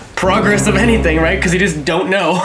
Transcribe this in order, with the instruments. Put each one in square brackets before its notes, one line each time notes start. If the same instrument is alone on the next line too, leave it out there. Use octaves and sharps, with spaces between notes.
[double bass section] C2 C#3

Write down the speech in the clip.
progress of anything, right? Because you just don't know.